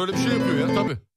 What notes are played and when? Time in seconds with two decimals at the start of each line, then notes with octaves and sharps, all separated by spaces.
0.12 B2 A3 C4 E4 G4 B4
0.31 C5
0.40 B4 D5
0.68 A4 C5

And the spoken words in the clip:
öyle bir şey yapıyor ya tabii.